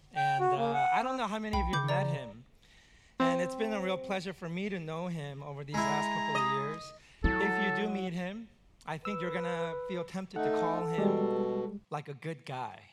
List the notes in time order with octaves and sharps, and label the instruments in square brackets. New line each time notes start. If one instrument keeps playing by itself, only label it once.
[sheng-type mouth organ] G5
F#4
A#3
F#5
C4
[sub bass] B1 [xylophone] G5 B5
[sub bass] C#3 [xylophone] B5 D6 G6
[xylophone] D5 A#5
[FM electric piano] C4
[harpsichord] G#3 E4 [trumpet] A#5
[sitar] D#5
[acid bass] F#3 [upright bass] E4 [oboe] A4
[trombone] B4 [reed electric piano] E6
[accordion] A3 D#4 [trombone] A4 [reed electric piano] F#5
[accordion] B2 [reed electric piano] G3 G#3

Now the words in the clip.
And uh, I don't know how many of you have met him. And it's been a real pleasure for me to know him over these last couple of years. If you do meet him, I think you're going to feel tempted to call him like a good guy.